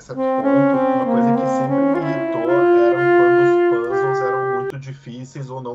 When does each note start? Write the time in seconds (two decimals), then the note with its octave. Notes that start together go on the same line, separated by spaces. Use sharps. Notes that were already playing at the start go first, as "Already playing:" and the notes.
0.11 C4
0.42 C#4
0.74 C4
1.06 A#3
1.36 C4
1.68 C#4
1.95 F4
2.00 E4
2.47 F4
2.94 F4
3.89 G4